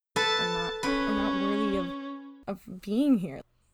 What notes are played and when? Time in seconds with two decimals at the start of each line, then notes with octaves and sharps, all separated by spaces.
0.16 A4 B4 A5
0.83 C#4 B4